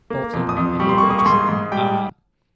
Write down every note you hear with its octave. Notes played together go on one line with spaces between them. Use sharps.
A#3
F2
D#6
F2
G3 C#6
C6
A#3 C#6
D#6
C#6
G#2 C6
G#2
G3 G5